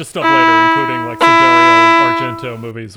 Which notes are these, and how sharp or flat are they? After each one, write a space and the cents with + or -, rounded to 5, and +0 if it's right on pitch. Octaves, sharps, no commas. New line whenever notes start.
E4 -15
E4 +15